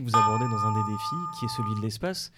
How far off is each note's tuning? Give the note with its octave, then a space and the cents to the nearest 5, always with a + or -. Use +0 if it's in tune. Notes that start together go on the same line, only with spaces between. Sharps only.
A5 +0 D#6 -40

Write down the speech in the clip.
que vous abordez dans un des défis, qui est celui de l'espace?